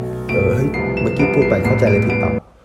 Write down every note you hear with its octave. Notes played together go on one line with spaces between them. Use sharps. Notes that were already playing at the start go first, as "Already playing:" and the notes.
Already playing: B1 B2 A3
B1 B2 A3 D7
C2 C3 F3 B3 C7
E7
C2 C3 F3 B3 D7
C7
A1 A2 G3 B3 C7
D7
A1 A2 G3 B3 D7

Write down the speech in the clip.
เออเฮ้ยเมื่อกี้พูดไปเข้าใจอะไรผิดเปล่า